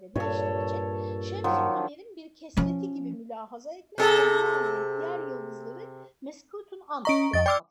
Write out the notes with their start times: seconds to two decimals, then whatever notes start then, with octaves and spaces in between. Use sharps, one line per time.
0.16 G2 A#2 A4 C#5
1.44 D#3 F3 F#3
2.57 F3 C#4
3.98 C3 G#4 A4
7.05 C#4 D#5 A#5 C#6 D7
7.33 F2 D#5 A6
7.46 D5 G5 D6 E6 F6